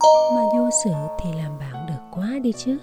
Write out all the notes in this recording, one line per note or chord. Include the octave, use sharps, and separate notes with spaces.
D#5 A#5